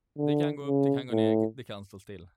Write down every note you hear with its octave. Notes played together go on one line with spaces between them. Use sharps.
D3
C#3
A2